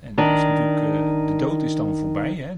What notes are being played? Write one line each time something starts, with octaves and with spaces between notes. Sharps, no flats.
D#3 D4